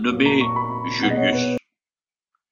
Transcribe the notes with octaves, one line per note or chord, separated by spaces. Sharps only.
A#2 F#3 A#3
A#5
C#6
B5
B2 G#3 B3 F#5
D#5
C#5
B4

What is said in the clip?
nommé Julius.